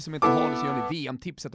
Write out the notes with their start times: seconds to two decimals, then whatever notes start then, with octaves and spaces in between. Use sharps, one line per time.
0.22 B3 E4 A4 D6